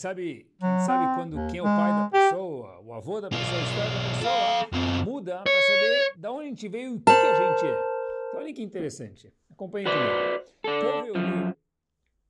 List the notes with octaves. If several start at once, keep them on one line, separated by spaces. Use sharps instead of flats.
F#3
C4
D#2
G#3
G4
B1 F4
A4 F5
F#2 C4
C#5
A#4 C5 A5
F#4 B4 C5 D5
D4 A4
F#2 F3